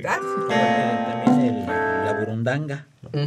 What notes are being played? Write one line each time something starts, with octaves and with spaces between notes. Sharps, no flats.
C4 G4 B4
A#2 A3 A#3 C#5 D#5
B3
C#4 D#4 E4 A4